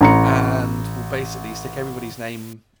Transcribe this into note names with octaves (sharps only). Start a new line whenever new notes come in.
A1 A#5 C#7